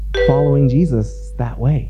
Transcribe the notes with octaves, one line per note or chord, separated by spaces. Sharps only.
G4 B4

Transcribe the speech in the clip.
following Jesus that way.